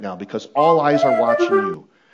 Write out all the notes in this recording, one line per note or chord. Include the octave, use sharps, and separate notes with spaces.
C6
E5
F5
E5
D5
F4
G4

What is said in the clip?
now because all eyes are watching you.